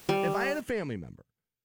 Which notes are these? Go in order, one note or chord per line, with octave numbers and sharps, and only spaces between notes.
G3